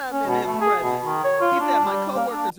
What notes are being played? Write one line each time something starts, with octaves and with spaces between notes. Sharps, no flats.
C#4
B2
A3
G#4
B2
D#3
C#5
F4
D4
G3
A#3
D4